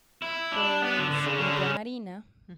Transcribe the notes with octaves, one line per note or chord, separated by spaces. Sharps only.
E4
D4
B3
D3
D3
C#3
D3
C#3